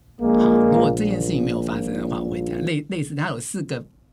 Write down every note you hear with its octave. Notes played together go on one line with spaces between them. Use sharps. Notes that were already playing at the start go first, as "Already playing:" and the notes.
A#1 A#2 G#3 A#3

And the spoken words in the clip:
好，如果这件事情没有发生的话，我会怎样。类类似，他有四个。